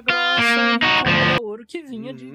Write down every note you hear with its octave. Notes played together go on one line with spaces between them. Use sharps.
F4
A#3
D#4 F#4
D2 F3